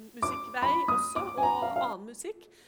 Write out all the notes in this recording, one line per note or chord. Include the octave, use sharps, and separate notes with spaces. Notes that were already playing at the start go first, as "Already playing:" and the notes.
D6
B5
D#6
D6
G#5
A#5
F5
F5